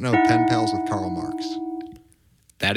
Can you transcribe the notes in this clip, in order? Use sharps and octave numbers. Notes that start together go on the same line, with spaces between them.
D#4 E4 F#5